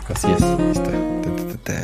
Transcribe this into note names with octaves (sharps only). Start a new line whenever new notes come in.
F3 G#3 G#4
C#3 F3 F4
F3 D#4
F3 C#4
A#3 D#4
F3
F3